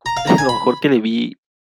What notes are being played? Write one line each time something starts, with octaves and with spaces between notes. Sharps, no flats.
A#5
F5
A#5
G#5
B5